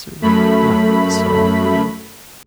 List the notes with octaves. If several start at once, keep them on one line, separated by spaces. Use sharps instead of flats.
F#2 A3 B5